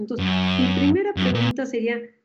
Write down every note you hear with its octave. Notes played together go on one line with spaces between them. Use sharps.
F#2
F#2
A#2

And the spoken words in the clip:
Entonces, mi primera pregunta sería,